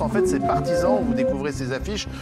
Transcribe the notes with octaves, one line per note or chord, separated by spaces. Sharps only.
A3
F#4
C#4
F5
D3
C5
B3
A#3
C5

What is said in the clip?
En fait, ses partisans, vous découvrez ces affiches,